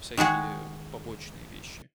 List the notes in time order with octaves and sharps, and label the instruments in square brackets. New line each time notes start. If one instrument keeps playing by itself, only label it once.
[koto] D#3 G#3 F#4 G#4